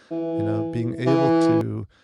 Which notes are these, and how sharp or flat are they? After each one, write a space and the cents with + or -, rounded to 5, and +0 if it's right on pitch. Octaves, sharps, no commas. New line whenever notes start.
E3 +0
E3 +0